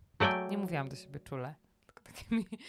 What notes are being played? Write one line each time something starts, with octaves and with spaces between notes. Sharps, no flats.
F#3 A3 D5 G5 G#5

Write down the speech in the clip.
nie mówiłam do siebie czule, takimi